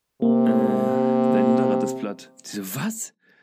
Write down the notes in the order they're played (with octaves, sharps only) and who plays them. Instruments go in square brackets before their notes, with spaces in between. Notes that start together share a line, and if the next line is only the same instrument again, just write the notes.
[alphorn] C3 [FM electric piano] A#3